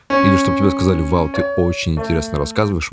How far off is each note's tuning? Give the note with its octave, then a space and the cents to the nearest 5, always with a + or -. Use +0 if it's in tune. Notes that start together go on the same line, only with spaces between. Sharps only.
C#4 -15
C#5 +25
A3 +25